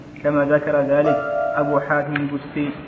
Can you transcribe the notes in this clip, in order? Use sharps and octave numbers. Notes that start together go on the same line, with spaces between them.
D5 E5 F5 F6